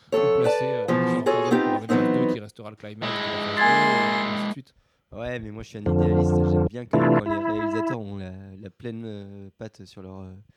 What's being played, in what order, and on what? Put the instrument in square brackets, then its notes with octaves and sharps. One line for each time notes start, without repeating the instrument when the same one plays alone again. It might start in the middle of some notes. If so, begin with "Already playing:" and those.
[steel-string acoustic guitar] F2 G#2 A4 C#5
B4 D5 A5
E2 B2 F3
F4 F#4 G#4 A4 C#5
B3 C4 D#4 F4 G4
E3 F#3 G#3 B3 C4 D#4
[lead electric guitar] G#3 E4
[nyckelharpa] A#3 C6 [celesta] G#5 G#6 A6
[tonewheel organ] F2 D3 F3
C3 E3 A3 D4 E4 F4
E4